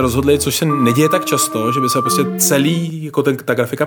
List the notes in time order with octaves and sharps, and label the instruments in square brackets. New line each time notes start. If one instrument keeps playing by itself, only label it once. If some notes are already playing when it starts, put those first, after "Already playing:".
[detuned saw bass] E2
[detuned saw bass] D#4 [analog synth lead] D6
[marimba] F#3 A4 [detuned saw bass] F4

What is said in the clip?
rozhodli, což se neděje tak často, že by se prostě celý, jako ten, ta grafika